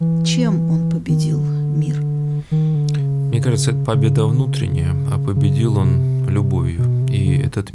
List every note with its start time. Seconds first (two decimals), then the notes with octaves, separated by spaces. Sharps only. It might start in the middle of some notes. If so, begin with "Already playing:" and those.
Already playing: E3
1.09 D#3
1.33 D3
2.51 D#3
2.75 D3
2.99 C#3
3.94 C#3
4.17 D3
4.41 C#3
5.36 C#3
5.60 C3
5.79 B2
5.83 C3
6.78 B2
7.02 C3
7.25 C#3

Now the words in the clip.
чем он победил мир? Мне кажется, это победа внутренняя, а победил он любовью. И этот